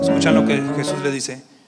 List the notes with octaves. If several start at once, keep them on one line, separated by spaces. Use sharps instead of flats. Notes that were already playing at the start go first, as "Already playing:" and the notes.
Already playing: F#2 E3 B3 F#4 C#5
G2
A2
C#3
D3
F#3